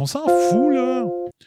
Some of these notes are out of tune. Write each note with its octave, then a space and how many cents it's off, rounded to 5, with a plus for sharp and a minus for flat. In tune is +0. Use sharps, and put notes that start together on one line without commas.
F4 +15 C5 +0 F5 +0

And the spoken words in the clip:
On s'en fout, là.